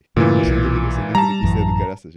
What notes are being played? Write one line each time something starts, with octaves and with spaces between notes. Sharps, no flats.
G2 A#2 C#3 E3 A3
D1 B1
G3 A5 A#5
A1 F#2 E3